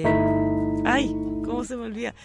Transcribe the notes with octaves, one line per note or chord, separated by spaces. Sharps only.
G1 A3 D#4 E4 B6